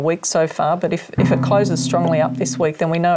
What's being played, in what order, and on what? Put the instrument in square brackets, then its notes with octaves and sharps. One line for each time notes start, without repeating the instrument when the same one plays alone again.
[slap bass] C3 E3 B3